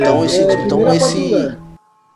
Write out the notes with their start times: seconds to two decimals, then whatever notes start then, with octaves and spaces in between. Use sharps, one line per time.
0.01 C4 D5 E5
0.49 A#4 C5 A5
0.84 E3
1.08 E4